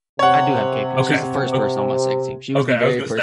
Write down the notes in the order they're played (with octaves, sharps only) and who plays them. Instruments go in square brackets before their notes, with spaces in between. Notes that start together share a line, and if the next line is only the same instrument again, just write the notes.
[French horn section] C3 [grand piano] C#5 F#5